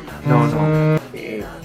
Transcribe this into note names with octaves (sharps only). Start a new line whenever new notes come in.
D3
D#3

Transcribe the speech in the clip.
No, no. Eh,